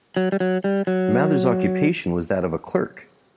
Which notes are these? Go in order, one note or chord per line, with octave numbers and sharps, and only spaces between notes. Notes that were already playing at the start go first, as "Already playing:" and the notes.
F#3
G3
F#3
G3
F#3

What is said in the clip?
Mather's occupation was that of a clerk,